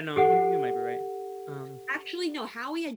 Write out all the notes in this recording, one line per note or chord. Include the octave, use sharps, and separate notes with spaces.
G4 A4 F#5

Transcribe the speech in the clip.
no, you you might be right. Um, Actually, no, Howie had